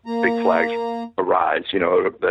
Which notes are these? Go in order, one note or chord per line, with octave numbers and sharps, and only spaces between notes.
A#3 A#5